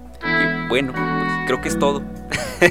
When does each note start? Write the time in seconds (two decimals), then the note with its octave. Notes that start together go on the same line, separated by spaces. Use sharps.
0.23 E3 G#3 B3 D4 E4 A4
0.94 E3 G#3 B3 D4 F#4 A4
1.64 F#3 A3 E4 B4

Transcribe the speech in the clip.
y bueno, pues creo que es todo.